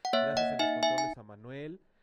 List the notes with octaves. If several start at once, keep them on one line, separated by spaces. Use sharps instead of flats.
F#5
A#3 C#5 E5
D#5 F#5
D#4 E5 G#5
E5 G#5
G#5